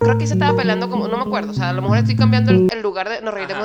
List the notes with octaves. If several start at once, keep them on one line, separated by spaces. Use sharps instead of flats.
A2 A#4
F#3
A#4
F#3
G#3
G#3
C3
A2
A2
F#3